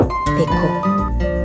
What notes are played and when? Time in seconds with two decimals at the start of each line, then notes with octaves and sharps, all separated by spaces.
0.10 C6
0.47 B4 A5
0.83 D#6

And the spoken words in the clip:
pecó.